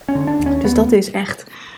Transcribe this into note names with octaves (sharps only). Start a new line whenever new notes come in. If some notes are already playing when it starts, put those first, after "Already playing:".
C#4
D3
D4
D#2
C#4
D#2 B3